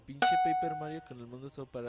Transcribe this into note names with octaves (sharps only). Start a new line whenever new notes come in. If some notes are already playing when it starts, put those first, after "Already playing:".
F#5